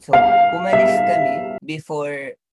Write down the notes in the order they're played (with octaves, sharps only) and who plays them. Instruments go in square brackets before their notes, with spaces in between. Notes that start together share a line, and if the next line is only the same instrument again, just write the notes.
[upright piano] F5
E5